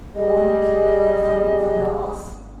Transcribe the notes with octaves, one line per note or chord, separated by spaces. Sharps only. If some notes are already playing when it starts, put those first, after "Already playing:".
G3 G#4 D#5